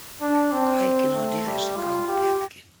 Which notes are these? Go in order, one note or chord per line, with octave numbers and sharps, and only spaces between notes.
D4
C4
A3
G3
F4
G4